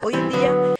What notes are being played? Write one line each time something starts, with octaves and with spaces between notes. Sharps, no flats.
E3 G3 C4
D3 F#3 B3